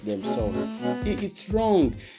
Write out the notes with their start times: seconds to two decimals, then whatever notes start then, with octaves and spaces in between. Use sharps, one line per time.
0.21 B2 G#3 A3 C#4
0.50 B2 G#3 A3 C#4
0.80 B2 G#3 B3 C#4